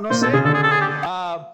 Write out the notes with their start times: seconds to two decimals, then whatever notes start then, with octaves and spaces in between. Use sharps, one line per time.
0.10 A#2 C5
0.21 B2 A4
0.33 C#3 G#4
0.45 D3 A4
0.54 G#4
0.63 A4
0.72 G#4
0.81 G4